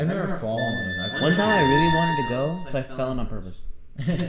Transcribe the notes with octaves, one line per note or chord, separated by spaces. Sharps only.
A6
A#5